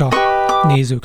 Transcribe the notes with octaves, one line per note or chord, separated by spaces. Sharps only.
G4 B4 D#5 C#6
D6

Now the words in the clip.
a nézők